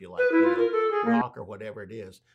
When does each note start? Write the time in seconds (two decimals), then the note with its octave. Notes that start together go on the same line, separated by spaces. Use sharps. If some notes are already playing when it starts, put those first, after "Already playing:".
0.17 B4
0.31 E4
0.43 F4
0.58 A#4
0.72 A4
0.90 G#4
1.04 A#3